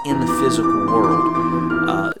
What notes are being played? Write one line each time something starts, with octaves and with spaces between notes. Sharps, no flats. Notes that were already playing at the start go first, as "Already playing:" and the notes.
Already playing: A#5
E2
E3 D6
E3
E2 D6
E2
C6
E3 D6
C6
E3
E2 D6
E2
E3 F6
E3